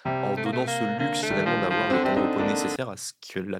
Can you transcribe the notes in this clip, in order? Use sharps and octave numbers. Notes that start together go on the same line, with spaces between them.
C3 G3
A3
A#3
A3
A#3
D3 A#3
A3
D#3 G3
F3
F3
D3 C4
C3 D4
D3 C4 D#4
A#3 D4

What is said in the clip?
en donnant ce luxe finalement d'avoir le temps de repos nécessaire à ce que la